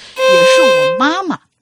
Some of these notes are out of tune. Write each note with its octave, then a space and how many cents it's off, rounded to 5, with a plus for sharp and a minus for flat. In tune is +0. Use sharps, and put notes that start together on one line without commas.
C5 -5